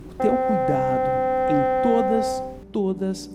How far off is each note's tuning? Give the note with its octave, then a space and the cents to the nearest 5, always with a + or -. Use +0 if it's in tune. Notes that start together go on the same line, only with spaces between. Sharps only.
C4 -15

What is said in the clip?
teu cuidado em todas, todas